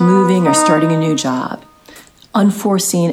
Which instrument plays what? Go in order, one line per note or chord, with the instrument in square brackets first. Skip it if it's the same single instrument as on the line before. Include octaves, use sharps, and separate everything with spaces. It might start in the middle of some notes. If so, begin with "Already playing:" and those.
Already playing: [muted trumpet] B3
D#4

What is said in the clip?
moving or starting a new job, unforeseen